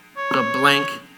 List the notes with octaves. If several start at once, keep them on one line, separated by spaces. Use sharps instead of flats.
C#5